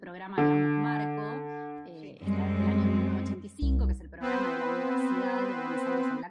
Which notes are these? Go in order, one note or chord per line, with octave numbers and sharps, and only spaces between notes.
D3
F#2 G3 G#3 C4
C2
B3 C4 B4 C5